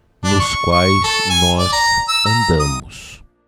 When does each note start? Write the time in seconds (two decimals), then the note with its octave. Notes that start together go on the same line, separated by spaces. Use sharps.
0.24 D4
0.40 C#6
0.71 C#6
1.04 A4
1.30 G#5
1.59 D5
1.73 A#5
2.08 E6
2.26 A#5
2.60 D#6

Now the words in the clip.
nos quais nós andamos.